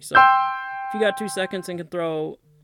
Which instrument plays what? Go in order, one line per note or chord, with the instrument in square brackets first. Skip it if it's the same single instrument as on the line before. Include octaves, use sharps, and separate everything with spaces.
[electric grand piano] G5 C6 E6 G6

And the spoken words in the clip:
So if you got two seconds and can throw,